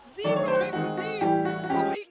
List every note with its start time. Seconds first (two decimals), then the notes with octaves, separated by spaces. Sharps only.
0.24 D#3 F#3 A3 D4 D5
0.36 C#5
0.48 C5
0.60 F#4
0.72 D#3 G#3 C4 D#4 F#4
0.97 F#4
1.21 A2 E3 G3 G4
1.45 F#4
1.64 F#4
1.70 F3 G#3 C#4 G4